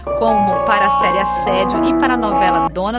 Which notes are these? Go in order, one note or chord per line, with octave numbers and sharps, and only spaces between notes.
D5
G#5
C#5
C5
B3
E4
C#4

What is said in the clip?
como para a série Assédio e para a novela Dona